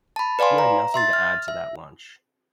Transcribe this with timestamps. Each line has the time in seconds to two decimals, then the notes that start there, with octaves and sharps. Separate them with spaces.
0.16 A5 B5
0.39 B4 D5 F5 G#5 C6
0.58 A#5
0.94 E5 C6 A6
1.13 F6
1.48 E5